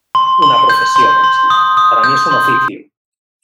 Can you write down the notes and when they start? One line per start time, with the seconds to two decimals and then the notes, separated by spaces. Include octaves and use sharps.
0.15 C6
0.42 C6
0.70 G6
0.96 C6
1.24 C6
1.50 D#6
1.77 D#6
2.04 G6
2.31 C6